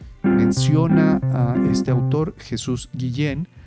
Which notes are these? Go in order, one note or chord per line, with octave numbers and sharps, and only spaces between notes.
G3 C4 F4
C3
G3 C4 F4
C3
G3 C4 F4
C3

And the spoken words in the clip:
menciona a este autor, Jesús Guillén,